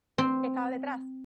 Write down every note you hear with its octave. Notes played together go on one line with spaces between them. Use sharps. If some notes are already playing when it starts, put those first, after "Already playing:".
C4